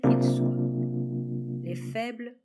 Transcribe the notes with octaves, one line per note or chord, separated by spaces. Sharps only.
C3 F#3 A#3 D4 F4